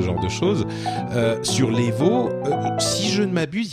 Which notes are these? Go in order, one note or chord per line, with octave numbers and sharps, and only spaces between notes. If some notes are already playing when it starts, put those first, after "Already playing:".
Already playing: A2 F#3
A5
A2 E3
F#5
B2 F#3 G5
A4
A2 F#3 F#4
E4
B4
C5
B2 F#3 D5
B4
C5
G5
A2 E3 F#5
F#5
E5
D5
C5
B2 F#3 F#4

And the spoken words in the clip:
genre de choses. Euh, sur l'Evo, euh, si je ne m'abuse,